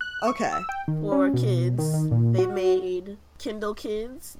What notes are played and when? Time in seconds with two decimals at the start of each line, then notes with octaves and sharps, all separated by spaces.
0.01 F#6
0.27 C#6
0.52 E6
0.69 G5
0.88 D#3
1.12 C#4
1.34 B2
1.78 D#3
1.94 D#3
2.11 A#2
2.38 F#4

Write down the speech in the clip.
okay for kids. They made Kindle Kids.